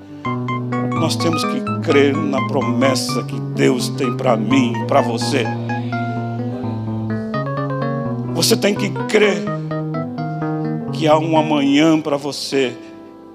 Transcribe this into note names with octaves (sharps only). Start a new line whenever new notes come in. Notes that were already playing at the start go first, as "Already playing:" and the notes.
B2 C6
B2 C6
B3 C#6
C#6
A2 D6
B3 C#6
D#6
G#3 D6
A2 E6
B3 D#6
G#3 C#6
A#2 C6
A#2 C6
C#6
B3 C6
C#3 D6
C#3
A3
C3
C3 D#6
A3
A#2 C6
A#2 A#5
B3 A5
A#2 G#5
A#2 G#5
B3 G#5
A#2 F5
A#2
B3
A2
A2
A3
C#3 D#5
C#5
C#3 D5
C5
A#3 C#5
B2
B2
B3
C3 B4
A#4
B3 B4
G#3 C#5
D#3 D#5
D#3 D#5
B3 E5
D#3 F5
D#3
A#3
C#3
C#3
A#3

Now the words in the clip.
Nós temos que crer na promessa que Deus tem para mim e para você. Você tem que crer que há um amanhã para você,